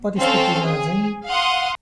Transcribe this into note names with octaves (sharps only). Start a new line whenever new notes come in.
C4 C#4 A4 F5 G5
G#4
F5 F#5 C6 D#6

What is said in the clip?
परिस्थितिमा चाहिँ